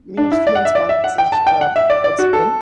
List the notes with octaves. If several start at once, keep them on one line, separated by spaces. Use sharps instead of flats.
D4
E4
D5
F#5
E5
D5
E5
F#5
G5
A5
G5
F#5
E5
D5
D5
F#4
A4